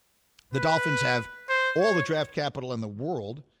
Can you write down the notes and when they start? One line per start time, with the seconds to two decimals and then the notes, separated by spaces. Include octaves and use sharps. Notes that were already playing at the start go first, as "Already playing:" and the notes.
0.54 B4
1.49 C5
1.81 C#5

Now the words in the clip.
The Dolphins have all the draft capital in the world.